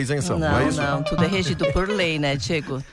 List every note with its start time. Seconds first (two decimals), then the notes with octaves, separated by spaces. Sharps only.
0.51 E2
0.64 C4
0.80 D5
0.92 D#3
1.06 D5
1.18 F3
1.32 D#6
1.45 G#6
1.63 C#5
1.77 D#6
1.90 B4